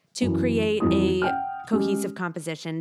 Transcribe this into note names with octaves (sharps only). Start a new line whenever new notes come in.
F#2 E3
F2 E3 G3 E4 D#6
F#5 G5 F6
G#3 C#4 G4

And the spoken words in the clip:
to create a cohesive composition.